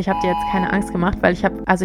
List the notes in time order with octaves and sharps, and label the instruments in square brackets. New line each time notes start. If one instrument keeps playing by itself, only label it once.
[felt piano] G#2 [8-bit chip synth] G#5 B5
[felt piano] E3 A3 C4
G#2
E3 A3 C4